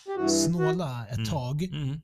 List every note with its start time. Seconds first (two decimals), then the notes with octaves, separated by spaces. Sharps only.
0.08 G4
0.16 G2 E3 F#4
0.58 F#4